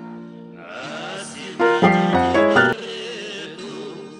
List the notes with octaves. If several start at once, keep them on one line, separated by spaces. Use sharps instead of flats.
F4 A#4
F3 G3 G4 C7
F2 F#5
G#3 E4 C#5
B2 A#3 G4 F6 F#6 A6